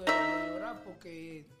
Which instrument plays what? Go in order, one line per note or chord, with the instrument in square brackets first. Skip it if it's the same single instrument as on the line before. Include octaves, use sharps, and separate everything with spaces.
[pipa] D#4 E5